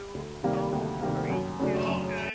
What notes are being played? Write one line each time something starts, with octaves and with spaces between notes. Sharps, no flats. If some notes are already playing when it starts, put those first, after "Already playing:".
D2
C3 D#3 G3 A#3
D2
C3 D#3 G3 A#3
F#2
C#3 F#3 A3 D4
F#2